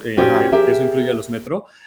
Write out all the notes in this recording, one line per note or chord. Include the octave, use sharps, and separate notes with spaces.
C#4 F#4 G4 C5 D5
G4 G#4 A#4 E5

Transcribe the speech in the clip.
Eh, eso incluye a los metro,